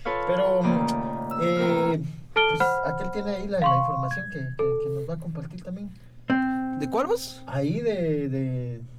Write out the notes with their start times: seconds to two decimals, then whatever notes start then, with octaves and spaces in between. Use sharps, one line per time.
0.05 F4 A4 B4 C#5 F5
0.63 D#2 A2 C#3 A#3 D5 D#5
1.31 E6
1.57 A2 C3 A#4 E6 F6
2.36 A4 A5 F6 D7 G7
2.60 C5 F#5 B5 F6
3.62 F5 C6 C#6
4.11 G#6
4.59 A4
6.30 C4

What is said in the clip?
Pero, eh, pues, aquel tiene ahí la, la información que, que, que nos va a compartir también. ¿De cuál vos? Ahí de, de,